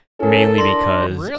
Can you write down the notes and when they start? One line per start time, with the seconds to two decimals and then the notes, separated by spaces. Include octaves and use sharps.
0.20 C#4 E4 A4 A#4
0.58 D4 C6 A#6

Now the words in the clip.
Mainly because Really?